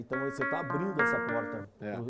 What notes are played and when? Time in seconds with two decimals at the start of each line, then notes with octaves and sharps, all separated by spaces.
0.13 C#4
0.41 C#4
0.70 F3
0.99 A#3
1.29 D4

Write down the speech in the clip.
Então você está abrindo essa porta é.